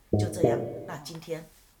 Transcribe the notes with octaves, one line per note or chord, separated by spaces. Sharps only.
G#2
A#2